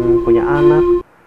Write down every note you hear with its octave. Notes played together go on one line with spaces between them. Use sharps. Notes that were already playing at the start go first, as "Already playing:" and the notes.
Already playing: F4
F4